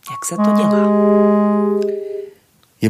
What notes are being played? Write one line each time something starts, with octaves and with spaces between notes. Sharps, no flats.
C#6
G#3
G4 G#4 D#5